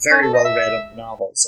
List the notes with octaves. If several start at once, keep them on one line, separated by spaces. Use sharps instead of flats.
C#4
A4
D#5
E5